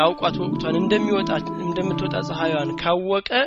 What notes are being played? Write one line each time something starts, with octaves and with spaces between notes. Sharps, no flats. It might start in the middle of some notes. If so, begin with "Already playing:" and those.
Already playing: D4
C#3 E3
G#3
D3 F#3
E3 G#3
G#3 B3 E4
A3 C#4 F#4
E4
G#3 B3
A3 C#4
E3 G#3 E4
C#3 E3 D4 E4
E4
E4